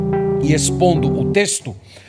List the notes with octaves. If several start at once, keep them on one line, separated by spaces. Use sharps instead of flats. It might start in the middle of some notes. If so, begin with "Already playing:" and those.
Already playing: E2 C#3 E3 G3 G4
G4
D2 C#3 F#3 C#4
F#4
E2 D3 F#3 B3 G4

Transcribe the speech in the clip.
e expondo o texto,